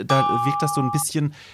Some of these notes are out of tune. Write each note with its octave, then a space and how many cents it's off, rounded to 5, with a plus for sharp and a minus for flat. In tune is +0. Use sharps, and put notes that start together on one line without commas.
G#5 -30 D6 +0